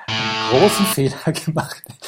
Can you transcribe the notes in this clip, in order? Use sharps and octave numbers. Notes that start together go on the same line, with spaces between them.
A2
A#2
A2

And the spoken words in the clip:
einen, großen Fehler gemacht.